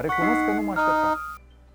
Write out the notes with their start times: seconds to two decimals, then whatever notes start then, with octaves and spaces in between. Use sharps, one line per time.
0.09 F#5 C#6 B6
0.22 D#4 D#5 C7
0.76 D#4 D#6 F6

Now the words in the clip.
Recunosc că nu mă așteptam.